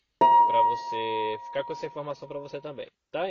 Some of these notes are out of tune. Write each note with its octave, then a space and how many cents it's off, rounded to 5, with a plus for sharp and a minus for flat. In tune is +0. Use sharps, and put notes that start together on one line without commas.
A#5 +30